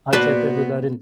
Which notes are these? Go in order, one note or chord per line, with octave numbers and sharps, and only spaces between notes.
A#2 B3 F#4 B4 C5 D5 A5